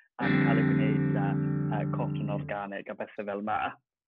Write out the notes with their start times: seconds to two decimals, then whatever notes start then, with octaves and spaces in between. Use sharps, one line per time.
0.21 F2 D3 G3 C4